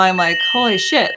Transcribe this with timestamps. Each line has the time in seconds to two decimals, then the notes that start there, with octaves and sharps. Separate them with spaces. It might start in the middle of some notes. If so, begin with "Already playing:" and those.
0.07 E7
0.18 A#6
0.29 F#7
0.40 G7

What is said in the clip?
I'm like, holy shit,